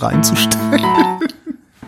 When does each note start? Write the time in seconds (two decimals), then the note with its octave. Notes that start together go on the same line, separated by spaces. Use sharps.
0.13 A2
0.36 A2
0.59 A2
0.83 F#3 B5
0.95 A5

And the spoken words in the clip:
reinzustellen.